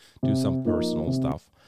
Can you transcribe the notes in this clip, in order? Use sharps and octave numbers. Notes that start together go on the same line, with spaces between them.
C3
F3 A#3 D#4
C3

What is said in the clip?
do some personal stuff.